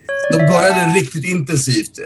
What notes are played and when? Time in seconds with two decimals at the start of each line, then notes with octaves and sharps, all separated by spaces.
0.09 C#5
0.24 D5
0.39 E5
0.54 F#5
0.70 A5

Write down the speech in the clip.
de började riktigt intensivt.